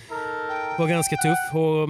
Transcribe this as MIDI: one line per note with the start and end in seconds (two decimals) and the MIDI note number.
0.11 0.76 63
0.11 0.76 69
0.11 0.76 70
0.49 1.57 79
1.19 1.47 78